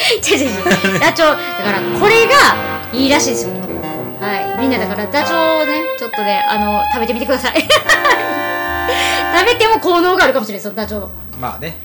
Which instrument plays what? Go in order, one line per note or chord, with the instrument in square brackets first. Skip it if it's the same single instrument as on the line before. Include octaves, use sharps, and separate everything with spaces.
[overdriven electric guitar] F#3
D5
F4
C#2 A#2
D#3 C4
[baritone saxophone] E2
A#2
F#3
E2
D#3
B2
G4
A#3
F#3
[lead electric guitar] C5
G#5
[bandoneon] D4 F4 G4 D5 G5 A#5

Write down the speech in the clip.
違う違う違うダチョウだからこれがいいらしいですよ。ああなるほど。はい。みんなだからダチョウをねちょっとねあの食べてみてください。食べても効能があるかもしれないそのダチョウの,、まあね。